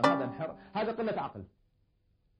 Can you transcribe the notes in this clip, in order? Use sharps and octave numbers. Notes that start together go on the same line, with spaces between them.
G3 C#4 D5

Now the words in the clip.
هذا انحراف هذا قلة عقل.